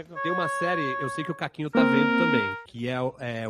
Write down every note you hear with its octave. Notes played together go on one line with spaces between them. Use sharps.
C#5
A#3 C4 A#4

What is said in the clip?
É... Tem uma série, eu sei que o Caquinho tá vendo também, que é, o- é